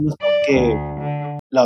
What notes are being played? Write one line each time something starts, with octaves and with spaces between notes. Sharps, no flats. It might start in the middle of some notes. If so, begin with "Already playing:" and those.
D5
D2
D3